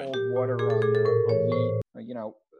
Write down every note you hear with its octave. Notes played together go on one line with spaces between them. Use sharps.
A#2 G4
A#2
A#2 G#4
A4
A#2 G#4
A4
A2 A#4
E3 C#5
A2 C5